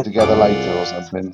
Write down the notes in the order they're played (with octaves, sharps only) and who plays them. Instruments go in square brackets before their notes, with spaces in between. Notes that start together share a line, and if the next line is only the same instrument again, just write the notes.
[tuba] C2 [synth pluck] F#2 D6 [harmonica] F4 D5 F#5 [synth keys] G#4 A4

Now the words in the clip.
it together later or something.